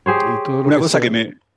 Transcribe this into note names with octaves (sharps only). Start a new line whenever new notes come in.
G4 G#4 C5 C#5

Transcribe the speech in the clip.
Y todo una, cosa que me,